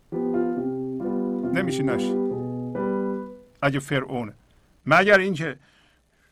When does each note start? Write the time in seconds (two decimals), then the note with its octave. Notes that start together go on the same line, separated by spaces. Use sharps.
0.12 F3 B3 G4
0.34 F4
0.56 C3 G4
1.00 G3 B3 F4
1.43 C3 F4
1.66 G4
1.87 G3 B3 F4
2.10 G4
2.31 B2 G#4
2.75 G3 B3 B4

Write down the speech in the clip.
نمیشه نشه. اگه فرعونه. مگر اینکه